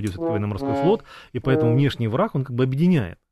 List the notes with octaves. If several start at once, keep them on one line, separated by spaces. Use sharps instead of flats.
E3
C#3
D#3